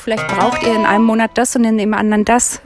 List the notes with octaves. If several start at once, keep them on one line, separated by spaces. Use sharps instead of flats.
D#3
G3
B3
D#4
E4